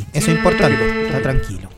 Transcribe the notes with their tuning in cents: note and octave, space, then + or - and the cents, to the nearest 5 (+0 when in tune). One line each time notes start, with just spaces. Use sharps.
A3 +20 A4 +0